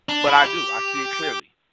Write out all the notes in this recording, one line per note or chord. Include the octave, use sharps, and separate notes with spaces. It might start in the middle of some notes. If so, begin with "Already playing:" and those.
D4
E4
G4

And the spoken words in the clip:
but I do. I see it clearly.